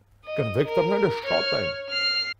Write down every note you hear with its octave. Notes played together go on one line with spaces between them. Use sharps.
D#5
A#4
C#5 F6
F6 C7